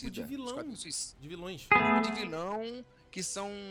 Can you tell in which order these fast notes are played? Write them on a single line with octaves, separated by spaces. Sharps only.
G#4 B3 A3